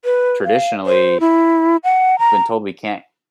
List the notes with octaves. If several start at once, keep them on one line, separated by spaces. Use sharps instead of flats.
B4
F5
C5
E4
F#5
A#5